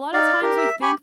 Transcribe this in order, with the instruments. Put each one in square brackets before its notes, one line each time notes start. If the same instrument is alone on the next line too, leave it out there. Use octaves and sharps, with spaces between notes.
[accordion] D#4 [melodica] D5 F5
[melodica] D4 [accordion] G4 A#4
[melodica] E5
[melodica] G4 [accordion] G#5 B5 C#6